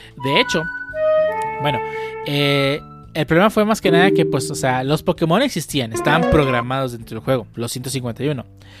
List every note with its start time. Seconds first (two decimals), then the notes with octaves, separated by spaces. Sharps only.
0.19 B5
0.40 F#6
0.92 D#5
1.27 A4
2.38 E6
3.83 D#3 F3 D4 D#4 G4
5.94 F4
6.08 B3
6.23 C#5
6.43 C6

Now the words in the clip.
De hecho, bueno, eh, el problema fue más que nada que, pues, o sea, los Pokémon existían, estaban programados dentro del juego, los 151.